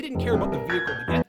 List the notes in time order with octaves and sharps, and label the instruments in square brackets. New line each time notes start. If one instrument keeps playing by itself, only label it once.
[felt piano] F1
C2
A#4
G#6
G6
E2